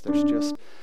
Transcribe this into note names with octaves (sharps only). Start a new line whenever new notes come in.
D4